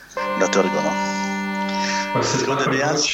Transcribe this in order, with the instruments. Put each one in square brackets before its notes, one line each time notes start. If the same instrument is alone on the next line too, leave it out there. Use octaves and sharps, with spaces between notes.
[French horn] G3 [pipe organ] D4 [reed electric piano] C5 [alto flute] A#5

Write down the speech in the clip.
na trgu. No. Pa se